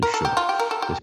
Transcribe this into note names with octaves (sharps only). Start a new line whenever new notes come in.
A#4
A4
G4
F4
G4
A#4
A4
G4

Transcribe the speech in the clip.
еще бы. То есть,